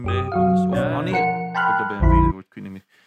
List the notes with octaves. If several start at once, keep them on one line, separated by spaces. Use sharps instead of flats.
F#2 G4 D#6
F#3 F#4 F5
B2 D4 C#5
F3 A#4 F#5 C#7
G5 A5 B5 C6 F6 F#6
A#1 F2 D3 F3 E4 B5